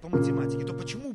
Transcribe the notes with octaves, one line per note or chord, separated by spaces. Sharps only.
A#2 C#3 A#3